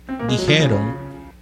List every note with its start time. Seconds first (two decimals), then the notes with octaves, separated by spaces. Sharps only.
0.09 C4
0.19 A#3
0.28 G#3
0.38 F#3
0.48 F3
0.60 C#3
0.73 C#3